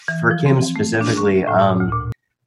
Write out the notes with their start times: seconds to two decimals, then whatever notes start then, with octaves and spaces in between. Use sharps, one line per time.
0.08 E3
0.31 F3
0.46 C4
0.76 A3
1.01 D4
1.17 C#6
1.48 A2
1.80 D2
1.92 A#2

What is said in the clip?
for kim specifically um